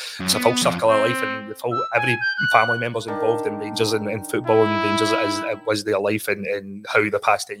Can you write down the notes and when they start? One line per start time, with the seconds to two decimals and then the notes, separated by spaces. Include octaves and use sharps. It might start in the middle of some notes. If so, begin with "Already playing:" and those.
0.20 F#2
0.33 B3
0.62 F2
0.89 C4
1.72 E6
1.96 G#5
2.21 G6
2.37 F#6
3.08 D#3 D4 A5
4.47 E4